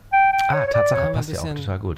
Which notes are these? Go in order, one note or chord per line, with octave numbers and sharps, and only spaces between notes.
G5
G5
C#5
C#5
D5
C#5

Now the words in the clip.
Ah, Tatsache, passt ja auch total gut.